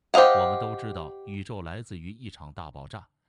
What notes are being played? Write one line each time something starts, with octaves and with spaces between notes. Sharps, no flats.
G4 C5 D#5 F5 F#5